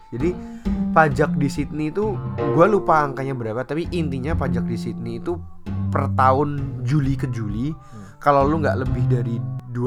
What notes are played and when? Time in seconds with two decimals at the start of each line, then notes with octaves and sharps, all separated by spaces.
0.20 A#3
0.65 G3
1.11 F3
1.57 D3
2.02 C3
2.14 A#2
2.25 G2
2.38 A#2
3.84 F2
4.30 F2
5.66 G2
6.58 A#2
7.04 C3
7.49 D3
8.40 G2
8.86 C3